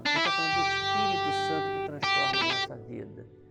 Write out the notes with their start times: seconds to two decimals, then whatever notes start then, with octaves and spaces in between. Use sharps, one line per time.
0.06 D4
0.16 E4
0.25 G4
2.04 G4
2.33 G4
2.42 E4
2.50 G4